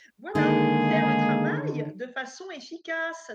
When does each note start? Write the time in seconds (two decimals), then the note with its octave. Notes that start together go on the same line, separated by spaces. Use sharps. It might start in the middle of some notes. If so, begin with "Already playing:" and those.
0.35 D3 D#3 G#3 A#3 D#4 G#4